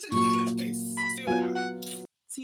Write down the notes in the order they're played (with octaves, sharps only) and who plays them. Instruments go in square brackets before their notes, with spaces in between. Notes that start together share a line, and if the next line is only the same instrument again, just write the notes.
[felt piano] A#2 F#3 A#3 [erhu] C#6
[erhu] B5
[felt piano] F#3 B3 F4 [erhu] G#5
[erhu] F#5